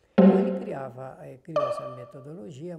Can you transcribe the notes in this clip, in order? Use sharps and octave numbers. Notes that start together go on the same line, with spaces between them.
F#3 G3 A3 C4
D5